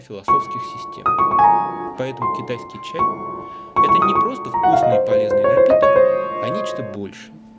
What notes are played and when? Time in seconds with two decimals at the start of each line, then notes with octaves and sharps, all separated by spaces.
0.28 C#6
1.06 D#6
1.19 C#6
1.31 C#6
1.39 G#5
1.44 A#5
2.22 C6
2.99 C#6
3.76 C#6
3.89 C#6
4.02 D#6
4.15 C#6
4.54 A#5
4.63 F#5
4.73 F5
4.83 D#5
4.92 C5
5.11 C5
5.31 C5
5.44 C#5
5.57 C5
5.70 D#5
5.82 C#5
5.96 C5